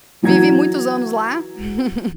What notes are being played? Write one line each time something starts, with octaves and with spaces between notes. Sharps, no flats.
E3 F#3 A#5 G#6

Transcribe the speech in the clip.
Vivi muitos anos lá.